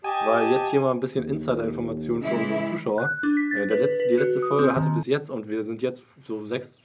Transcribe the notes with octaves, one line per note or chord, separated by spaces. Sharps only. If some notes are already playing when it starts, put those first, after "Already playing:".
G4 D#5 G#5 A5
D#2
C#3 E3 G#3 E4
F#6
D4
B6
A6
B4
B4
F#4
D#6
C4
D#3